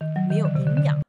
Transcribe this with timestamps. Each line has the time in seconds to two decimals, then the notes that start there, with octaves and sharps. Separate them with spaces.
0.01 D#3
0.16 F#3
0.30 D#3
0.45 D3
0.55 C3
0.67 D3
0.77 D3